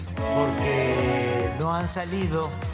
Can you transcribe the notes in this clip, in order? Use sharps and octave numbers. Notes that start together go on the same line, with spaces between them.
A3 C#4 E4 A4 E5
B3 E4 A4 D#5
C#4 F#4 C#5 G#5